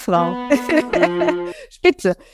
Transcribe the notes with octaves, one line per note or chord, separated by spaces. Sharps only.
B3
F3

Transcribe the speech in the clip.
Frau. Spitze.